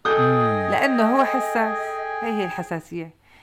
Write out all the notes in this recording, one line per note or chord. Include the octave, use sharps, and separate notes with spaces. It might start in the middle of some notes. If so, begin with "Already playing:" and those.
G#4 A4 D#5 G5 G#5 D#6 G6